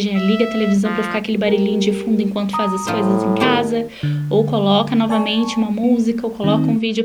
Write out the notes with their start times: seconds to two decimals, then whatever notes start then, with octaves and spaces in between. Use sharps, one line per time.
0.15 E5
0.84 F3
1.48 G4 A#4
2.53 A#5 D#6
2.87 A2 F3 F4 C5
3.40 D#3 G4 A5
4.03 D3
5.09 D5 G#5 A5 C#6
5.83 A#3
6.44 D#3 C4 D#4